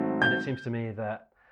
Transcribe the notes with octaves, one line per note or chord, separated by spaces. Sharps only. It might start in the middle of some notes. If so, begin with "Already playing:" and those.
Already playing: G#2 D#3 F#3 A3 C4
G6